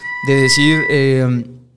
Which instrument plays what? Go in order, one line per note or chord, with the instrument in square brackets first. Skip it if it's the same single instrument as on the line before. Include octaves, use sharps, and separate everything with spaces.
[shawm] B5